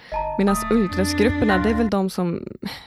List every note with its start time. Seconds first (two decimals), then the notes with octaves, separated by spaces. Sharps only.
0.12 G1 D#5 A5 A#5
0.48 D1 A3 D#6
0.91 F2 D4
1.49 D2 A2 F4 F#6 A#6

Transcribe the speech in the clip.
Medan ultrasgrupperna, det är väl de som